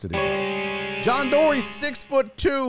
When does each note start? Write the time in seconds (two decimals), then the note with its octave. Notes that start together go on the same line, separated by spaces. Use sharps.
0.14 G3 G#3 C#4 C#5